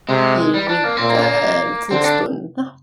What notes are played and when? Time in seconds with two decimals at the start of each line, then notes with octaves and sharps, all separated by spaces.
0.08 C3 G#3
0.54 G3
0.69 D4
0.84 A#3
0.97 A#2 C4
1.10 A#3
1.91 D3 C4
2.04 D4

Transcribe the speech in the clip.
är ju inte tidsbundna.